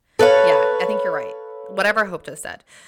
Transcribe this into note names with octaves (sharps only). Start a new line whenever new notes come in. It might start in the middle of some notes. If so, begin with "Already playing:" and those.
A4 B4 C#5 F5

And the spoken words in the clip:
Yeah, I think you're right. Whatever Hope just said.